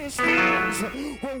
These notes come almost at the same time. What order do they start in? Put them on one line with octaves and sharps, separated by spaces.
B3 E4 A4 F4 F#3